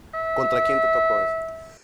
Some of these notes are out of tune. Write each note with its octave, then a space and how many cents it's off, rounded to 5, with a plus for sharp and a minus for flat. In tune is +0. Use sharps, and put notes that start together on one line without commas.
E5 -20